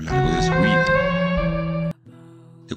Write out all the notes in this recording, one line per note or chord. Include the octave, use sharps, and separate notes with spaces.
C#3 F#4
F3
E3
C5
E3
F3 C#5
E3 D5